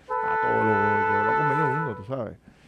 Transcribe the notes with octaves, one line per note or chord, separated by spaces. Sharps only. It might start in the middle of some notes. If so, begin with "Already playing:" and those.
A4 B4